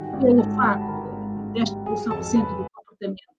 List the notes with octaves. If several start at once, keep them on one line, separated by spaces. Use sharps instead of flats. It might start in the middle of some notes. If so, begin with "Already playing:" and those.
Already playing: G#2 D#3 G3 F#4 F#5 G#5
G#1
G#2 A4 A5
G3 A4 A5
B5
D#3 A#4 A#5
G#1
G#2
G3
F#3 G#4 G#5
F2 A4 A5
C#3 B4 B5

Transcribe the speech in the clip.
pelo facto desta evolução recente do comportamento